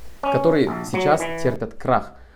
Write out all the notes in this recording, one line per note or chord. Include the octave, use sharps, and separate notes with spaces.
C#4
A#1
F#3
E3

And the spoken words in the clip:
которые сейчас терпят крах–